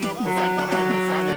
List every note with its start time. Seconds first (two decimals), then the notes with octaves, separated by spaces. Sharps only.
0.25 F#3
0.68 F#3